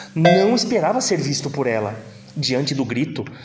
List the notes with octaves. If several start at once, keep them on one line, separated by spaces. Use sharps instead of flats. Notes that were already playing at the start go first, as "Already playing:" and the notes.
C5 E5 F5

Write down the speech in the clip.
não esperava ser visto por ela diante do grito,